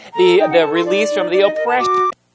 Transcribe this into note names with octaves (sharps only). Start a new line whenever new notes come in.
A4 A#5
D#4 G5
F#5
A4 A5
C6
D#4 D5
D#4
D#4 D5
D#5
A#4 D#5
A5
F#4 D6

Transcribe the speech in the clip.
the, the release from the oppression.